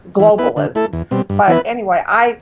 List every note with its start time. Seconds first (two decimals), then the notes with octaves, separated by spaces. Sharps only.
0.19 E3
0.38 B3 E4 B4
0.56 D3
0.75 A3 E4 A4
0.93 E2
1.11 B2 G3 C4
1.30 G2
1.47 E3 B3 E4 B4